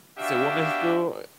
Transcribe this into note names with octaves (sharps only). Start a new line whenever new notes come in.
B3 D4 F#4 G4 E5 F5